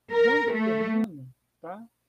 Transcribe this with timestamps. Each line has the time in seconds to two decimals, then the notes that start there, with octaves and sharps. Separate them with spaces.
0.13 A#4
0.53 A3